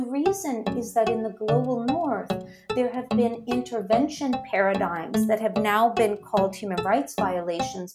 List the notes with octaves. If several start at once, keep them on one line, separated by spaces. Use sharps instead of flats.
G4
F#2
F#4
D3
C4
F#3
A4
A2
F#4
A#2
C4
F#2
A3
A#2
F#4
F#3
A4
F#2
C4